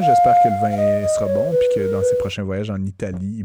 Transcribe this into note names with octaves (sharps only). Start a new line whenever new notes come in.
F5
F5
D#5
D#5
C#5
B4
A#4
B4